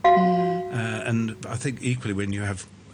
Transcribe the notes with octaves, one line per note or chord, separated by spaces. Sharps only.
F#4 F5